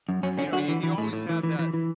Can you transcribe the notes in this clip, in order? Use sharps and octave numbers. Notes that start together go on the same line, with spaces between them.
F#2
F#2 C#4
D3 C#4
D3 F#4
E3
E3
A2
A2
E3
E3
E3
E3